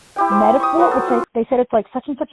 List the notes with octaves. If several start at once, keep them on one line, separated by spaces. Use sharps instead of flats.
E4 G4 G5
C5
C#6 D#6
F#3 B3 F#4 C5
A4
F4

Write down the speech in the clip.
metaphor, which I, they said it's like such and such.